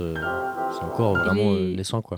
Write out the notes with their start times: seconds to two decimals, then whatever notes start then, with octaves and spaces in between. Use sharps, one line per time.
0.16 G6
0.22 F2 C3 F3 C4 G4 F6
0.53 F2 E3 A3 C4 G4
0.83 D2 C3 E3 G3
1.15 F6